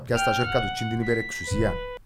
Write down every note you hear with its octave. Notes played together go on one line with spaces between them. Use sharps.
G5 F6
F#5
B6
B4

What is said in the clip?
πιάσει τα σέρκα τους τσιν την υπερεξουσία